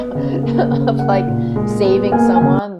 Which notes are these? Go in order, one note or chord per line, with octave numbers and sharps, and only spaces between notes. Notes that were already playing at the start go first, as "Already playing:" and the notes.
Already playing: B3 D#5
C#3
A#3
C#3
A#3 F#5
A#2
G#3
B3
A#3 G#5
G#5
C#3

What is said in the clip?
of like saving someone,